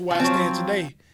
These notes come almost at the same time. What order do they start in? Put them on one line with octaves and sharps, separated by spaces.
F3 F4 C4 F#3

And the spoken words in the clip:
why I stand today